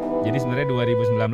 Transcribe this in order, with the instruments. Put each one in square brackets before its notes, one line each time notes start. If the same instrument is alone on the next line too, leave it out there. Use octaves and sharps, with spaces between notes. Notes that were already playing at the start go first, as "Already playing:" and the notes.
Already playing: [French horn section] E3 G3 B3 D#4
B4